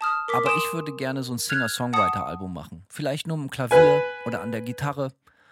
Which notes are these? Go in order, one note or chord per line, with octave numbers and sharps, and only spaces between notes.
A5 D#6 F6
A#4 D6 B6
G#5 C6 D#6 D7 E7
F6 F#6 G#6 F7
F#5 A5 D#6 C#7
B4 G#5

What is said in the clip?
aber ich würde gerne so ein Singer-Songwriter-Album machen. Vielleicht nur im Klavier oder an der Gitarre.